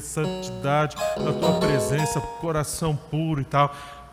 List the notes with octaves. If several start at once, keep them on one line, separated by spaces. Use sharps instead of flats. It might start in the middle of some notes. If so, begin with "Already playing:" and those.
F#3
D#5 F5 G#5 C6 D6
C#2 B2
A#1 F#2 A#4 D#5 F5 G5
B2 G#3 A4 A5 C#6
A#4 F5 G#5 A#5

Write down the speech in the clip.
santidade, na tua presença, coração puro e tal tal.